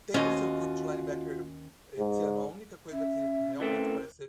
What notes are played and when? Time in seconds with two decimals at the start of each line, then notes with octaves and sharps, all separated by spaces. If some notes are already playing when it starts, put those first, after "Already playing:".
0.14 D#2 C#4 F4 F#4 D#5
1.99 G#2
2.91 C#4 E5
3.60 E3 A3 C4 A#4